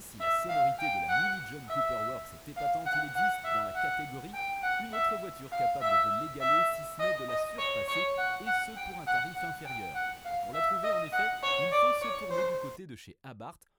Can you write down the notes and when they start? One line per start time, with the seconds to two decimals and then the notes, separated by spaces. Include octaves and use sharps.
0.20 E5
0.49 F5
0.79 G5
1.09 F#5
1.68 E5
2.56 F5
2.86 F#5
3.16 F#5
3.44 E5
3.75 F#5
4.33 G5
4.63 F#5
4.92 E5
5.52 F5
5.81 E5
6.40 E5
7.00 D#5
7.29 D#5
7.58 C#5
7.88 C#5
8.18 F#5
8.47 F#5
8.77 G5
9.07 F#5
9.36 F#5
9.65 G5
9.95 F#5
10.25 F5
10.54 E5
10.84 D#5
11.13 F#5
11.43 C#5
11.72 D5
12.02 C#5
12.31 C5